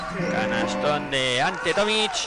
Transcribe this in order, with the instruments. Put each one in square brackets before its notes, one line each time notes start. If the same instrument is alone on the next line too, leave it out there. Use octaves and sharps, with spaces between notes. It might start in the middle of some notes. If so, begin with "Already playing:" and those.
[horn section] B2 D4 [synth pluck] F3 [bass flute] G3 [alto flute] C5